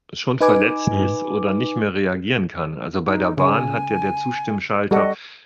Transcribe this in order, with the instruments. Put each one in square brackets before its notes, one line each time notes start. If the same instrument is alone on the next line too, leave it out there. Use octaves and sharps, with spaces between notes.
[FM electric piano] D#4 B4 G#5 D6
[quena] D#4
[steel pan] C#3 [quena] G#5
[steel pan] G3 F#4 A4 [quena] D#5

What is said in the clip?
schon verletzt mhm. ist oder nicht mehr reagieren kann. Also bei der Bahn hat ja der Zustimmschalter